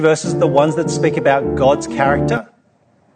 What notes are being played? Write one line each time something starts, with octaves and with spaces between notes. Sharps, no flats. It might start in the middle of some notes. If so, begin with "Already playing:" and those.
E2 D3 F3
C5
A#4
A#4
E2 D3 F3 A4
A4
A#4
A4
D2 D3 F3 A4
F4
E4
A#3
D4
D2 D3 F3 C4
D4